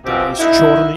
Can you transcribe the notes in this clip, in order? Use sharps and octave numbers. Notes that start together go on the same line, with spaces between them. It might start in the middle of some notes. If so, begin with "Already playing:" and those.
F#2 B2 F3 C4 G4
D3 D#4 E4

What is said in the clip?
там есть черный